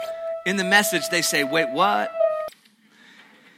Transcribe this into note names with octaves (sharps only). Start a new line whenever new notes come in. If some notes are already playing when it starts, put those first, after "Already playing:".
Already playing: E5
E5
F5
E5
E5
D#5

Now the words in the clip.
In the message, they say, Wait, what?